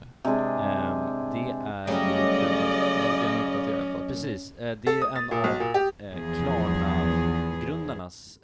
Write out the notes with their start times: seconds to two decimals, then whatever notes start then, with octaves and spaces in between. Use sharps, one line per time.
0.24 C3 G#3 D4 G#4
1.87 C#3 F#3 G3 A3 C#4 D5 D#5
4.87 A4
5.02 D#6
5.16 A6
5.31 A#2
5.44 B1
5.60 A#2
5.74 G4
6.13 E2 F3 B3 G#4